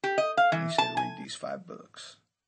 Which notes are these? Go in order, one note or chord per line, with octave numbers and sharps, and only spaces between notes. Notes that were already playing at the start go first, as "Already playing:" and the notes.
G4
D#5
F5
E3
A5
G#5